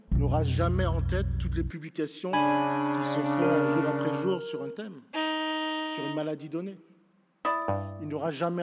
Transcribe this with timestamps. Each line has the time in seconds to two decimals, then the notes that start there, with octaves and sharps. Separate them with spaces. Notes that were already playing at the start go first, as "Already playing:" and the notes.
0.12 B1 F2
2.33 C#3 D4 G#5 B5 G#6
3.42 A#4
5.14 D#4
7.45 E4 D5 D#6
7.68 G2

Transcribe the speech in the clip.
n'aura jamais en tête toutes les publications qui se font jour après jour sur un thème, sur une maladie donnée. Il n'aura jamais